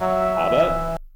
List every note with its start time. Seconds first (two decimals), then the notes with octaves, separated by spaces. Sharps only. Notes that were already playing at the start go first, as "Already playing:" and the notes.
Already playing: F#3 E5
0.39 E3